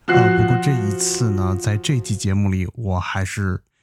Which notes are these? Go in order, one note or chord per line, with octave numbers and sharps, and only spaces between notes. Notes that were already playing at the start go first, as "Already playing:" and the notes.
F3 F#4 F#6 C7